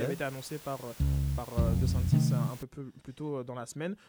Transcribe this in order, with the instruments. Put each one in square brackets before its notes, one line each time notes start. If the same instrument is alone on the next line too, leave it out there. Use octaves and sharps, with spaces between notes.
[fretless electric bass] C#2
F1 B1 F2
C3 D#3 A3